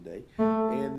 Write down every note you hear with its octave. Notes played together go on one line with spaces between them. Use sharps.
A3